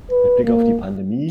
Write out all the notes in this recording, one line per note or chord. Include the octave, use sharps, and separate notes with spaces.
B4
A#3